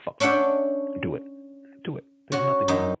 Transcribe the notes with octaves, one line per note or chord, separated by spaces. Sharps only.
C#4 D4 E5 F#5 G5
C#4 F#4
F#2 D#4